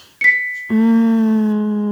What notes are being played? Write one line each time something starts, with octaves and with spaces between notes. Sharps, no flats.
B6 C#7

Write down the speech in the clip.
うー